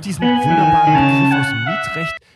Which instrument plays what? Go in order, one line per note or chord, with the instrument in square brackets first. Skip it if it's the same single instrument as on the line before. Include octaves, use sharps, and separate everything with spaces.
[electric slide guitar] B3 [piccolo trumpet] G#5
[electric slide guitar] E3
D#3
D#3
[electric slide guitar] C#3 [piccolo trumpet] A5
[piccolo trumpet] F#5
E5